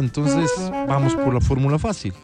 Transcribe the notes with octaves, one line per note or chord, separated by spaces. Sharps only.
C#4
B4
F#3
C#4
C#4
E4
C#4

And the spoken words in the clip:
Entonces vamos por la fórmula fácil.